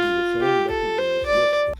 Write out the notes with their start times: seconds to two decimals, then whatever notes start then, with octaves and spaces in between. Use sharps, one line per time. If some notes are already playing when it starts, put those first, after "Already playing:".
Already playing: F4
0.41 G4
0.70 A4
0.98 C5
1.26 D5